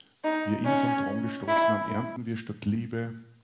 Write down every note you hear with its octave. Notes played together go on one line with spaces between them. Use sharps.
D#4
C#4
E4